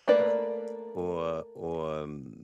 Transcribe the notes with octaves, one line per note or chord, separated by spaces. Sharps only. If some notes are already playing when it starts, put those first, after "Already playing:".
A3 A#3 A#4 B4 D5